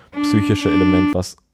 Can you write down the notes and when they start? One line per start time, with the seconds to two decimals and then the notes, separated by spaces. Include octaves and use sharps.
0.14 D4
0.60 D4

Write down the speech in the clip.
psychische Element, was